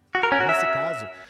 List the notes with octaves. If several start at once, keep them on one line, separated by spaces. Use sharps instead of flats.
F#4
A#4
C#4
F#4
E5